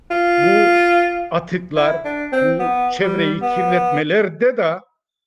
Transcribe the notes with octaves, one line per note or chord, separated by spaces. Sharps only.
F4
E4
D4
C4
B3
G3
B3